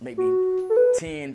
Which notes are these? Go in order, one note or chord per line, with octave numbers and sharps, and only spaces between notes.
F#4
A4
B4